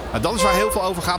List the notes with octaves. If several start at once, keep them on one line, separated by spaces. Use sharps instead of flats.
C5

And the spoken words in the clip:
Nou, dat is waar heel veel over gaat.